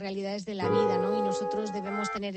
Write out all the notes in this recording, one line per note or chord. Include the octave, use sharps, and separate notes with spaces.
C#4 G#4 A#4 B4 G#5
A4 F5 G5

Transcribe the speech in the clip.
realidades de la vida, ¿no? Y nosotros debemos tener